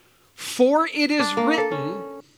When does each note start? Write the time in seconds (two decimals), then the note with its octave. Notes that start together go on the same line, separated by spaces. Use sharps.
1.19 D4
1.37 A#3
1.58 A4
1.71 C#4